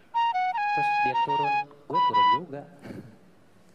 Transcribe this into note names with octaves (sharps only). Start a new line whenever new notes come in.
A#5
F#5
A#5
G#5
A#5
A#5
G#5
B5
B5